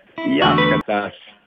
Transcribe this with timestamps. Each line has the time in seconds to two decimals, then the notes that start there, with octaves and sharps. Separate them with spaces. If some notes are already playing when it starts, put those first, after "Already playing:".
0.18 E4
0.41 E2 D3 A3 F#4
0.58 B4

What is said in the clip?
jāskatās,